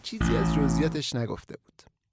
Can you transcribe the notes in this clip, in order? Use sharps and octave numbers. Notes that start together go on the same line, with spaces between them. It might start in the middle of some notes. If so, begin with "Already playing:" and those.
A1